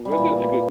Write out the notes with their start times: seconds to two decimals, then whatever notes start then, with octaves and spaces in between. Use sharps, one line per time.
0.05 G3
0.11 E3
0.18 A#2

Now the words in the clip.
МВД, говорит, у